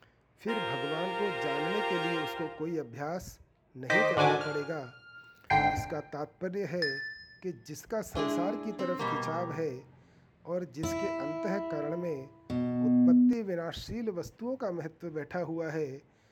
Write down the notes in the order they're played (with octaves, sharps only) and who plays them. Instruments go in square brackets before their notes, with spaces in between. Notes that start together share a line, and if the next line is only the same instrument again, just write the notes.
[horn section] F4 G4 A#4 C5 A#5
[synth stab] D#3 C5 D#5 D6 B6
G#2 D3 D4 F#4 G#5 D6
F6
G#1 G#2 D3 G5 C7
[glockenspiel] A6
[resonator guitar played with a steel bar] G#3 D4 E4 G#4
C4
B2 G3 A#3
[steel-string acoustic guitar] E4
B2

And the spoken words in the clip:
फिर भगवान को जानने के लिए उसको कोई अभ्यास नहीं करना पड़ेगा। इसका तात्पर्य है कि जिसका संसार की तरफ़ खिंचाव है और जिसके अंतकरण में उत्पत्ति विनाशशील वस्तुओं का महत्व बैठा हुआ है,